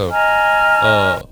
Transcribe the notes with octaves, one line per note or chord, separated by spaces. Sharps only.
D#5 G#5 A#5 F6